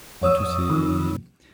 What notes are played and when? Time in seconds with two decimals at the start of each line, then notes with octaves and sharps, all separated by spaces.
0.22 F2 C#5 D#6 E6
0.70 D#3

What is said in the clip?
et tous ces